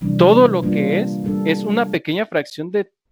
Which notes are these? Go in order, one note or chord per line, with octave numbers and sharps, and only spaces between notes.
C3 E3 G3 D4
G3 A#3 D4 F4
G3 D4 A4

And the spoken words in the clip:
todo lo que es es una pequeña fracción de